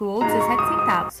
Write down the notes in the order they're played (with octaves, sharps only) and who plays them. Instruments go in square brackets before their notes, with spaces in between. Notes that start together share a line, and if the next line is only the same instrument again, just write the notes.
[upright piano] G#2 G#3 A#5
C#6
D#6
D#6